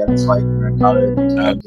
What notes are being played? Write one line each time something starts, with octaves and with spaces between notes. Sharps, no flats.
B1 B2 B3
B3
C#4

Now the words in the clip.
I just like I caught it a few times.